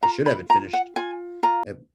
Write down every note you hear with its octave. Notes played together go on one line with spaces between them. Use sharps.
F4 A#5
B5
F4 A#5
F#5
F4 G#5
F4 A#5